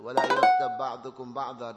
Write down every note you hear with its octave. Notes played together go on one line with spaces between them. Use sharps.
A#5
A#4
B4
C5
F#5